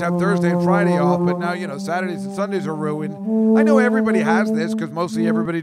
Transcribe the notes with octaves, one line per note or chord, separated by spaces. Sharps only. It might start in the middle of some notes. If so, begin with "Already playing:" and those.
Already playing: F3
G3
A3
A3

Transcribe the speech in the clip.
have Thursday and Friday off. But now, you know, Saturdays and Sundays are ruined. I know everybody has this because mostly everybody